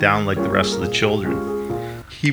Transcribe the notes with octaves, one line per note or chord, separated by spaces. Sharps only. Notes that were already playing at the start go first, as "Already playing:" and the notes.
Already playing: D#3
G3 A#3 C#4 F4 C#5
G#4
A#4
A#2 G#4
G4
G#3 C#4 F4 G4
G#4
A#2 G#4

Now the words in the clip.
down like the rest of the children. He